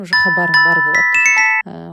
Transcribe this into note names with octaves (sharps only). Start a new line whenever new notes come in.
B5 E6 A6
B5 E6 A6
B5 E6 B6
E7
C#7
A5 E6 B6